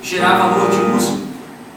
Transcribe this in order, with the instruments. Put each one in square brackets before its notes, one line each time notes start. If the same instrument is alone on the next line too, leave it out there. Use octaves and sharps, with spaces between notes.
[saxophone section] G2 A#2 [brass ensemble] G3 [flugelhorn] A#4 [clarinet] D#6